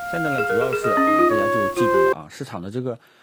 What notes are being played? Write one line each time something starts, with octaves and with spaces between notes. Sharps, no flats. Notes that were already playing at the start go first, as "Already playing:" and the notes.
Already playing: F5
G#4
A#4
G#4
G#4
G#4 D#5
C#4
D#4
F4
C#5
F4 C5
G4